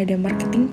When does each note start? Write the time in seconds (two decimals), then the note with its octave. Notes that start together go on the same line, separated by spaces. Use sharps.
0.26 E2 C#3 E3 G#3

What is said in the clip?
ada marketing